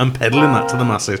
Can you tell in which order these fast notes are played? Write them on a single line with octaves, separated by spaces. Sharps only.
A#3 C4 A#4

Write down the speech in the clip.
and peddling that to the masses.